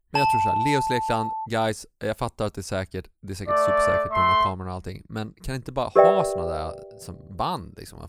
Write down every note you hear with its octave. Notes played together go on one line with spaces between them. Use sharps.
A5
A3 D5
A3 E5 C6
G4 A#4 B4 D5 E5 G5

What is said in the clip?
Men jag tror så här, Leos lekland, guys, jag fattar att det är säkert, det är säkert supersäkert med de där kamerorna och allting, men kan inte bara ha såna där som band liksom?